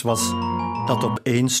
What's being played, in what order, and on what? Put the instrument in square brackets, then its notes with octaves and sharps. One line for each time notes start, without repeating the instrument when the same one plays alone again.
[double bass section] F#2 F3 A#3 [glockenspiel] C#6
[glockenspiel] B5
B5
A#5
G#5
[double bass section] A#2 G#3 B3 [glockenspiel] A#5
[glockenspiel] B5
C#6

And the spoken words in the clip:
was, dat opeens